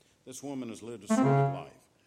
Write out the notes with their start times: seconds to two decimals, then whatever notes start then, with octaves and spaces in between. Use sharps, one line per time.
1.10 A3
1.17 C4
1.24 C#3